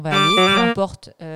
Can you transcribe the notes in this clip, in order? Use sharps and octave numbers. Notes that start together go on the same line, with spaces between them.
G3 D6
F#3
G3
A#3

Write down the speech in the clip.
va aller. Peu importe